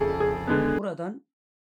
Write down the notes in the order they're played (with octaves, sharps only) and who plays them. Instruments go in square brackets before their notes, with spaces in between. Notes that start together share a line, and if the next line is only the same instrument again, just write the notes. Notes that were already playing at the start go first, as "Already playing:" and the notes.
Already playing: [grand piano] F2 C#3 G#4 A4
G#4
D3 G#3 B3